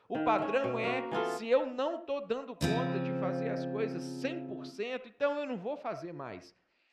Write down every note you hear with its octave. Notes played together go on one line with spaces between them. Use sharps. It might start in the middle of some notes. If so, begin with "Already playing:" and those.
D#3
A3 C#4
B2
A#3 F#4
E3 B3 F4 A4
C#3 F3 C4